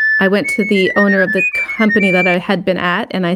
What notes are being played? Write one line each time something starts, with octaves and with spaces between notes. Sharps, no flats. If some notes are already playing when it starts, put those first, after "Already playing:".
Already playing: A6
C#7
C#7
C7
B6
A#6
A#6
G#6
A6
D#7
D7
C#7
C7
A#6
D7